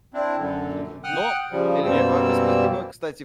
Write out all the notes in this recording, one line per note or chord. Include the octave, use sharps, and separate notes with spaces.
C4 D4 E4
F#2 D3
F#5 G5 D#6 F6 F#6
C#3 F3 G3
F#2 B2 G3 A#3 C4 E6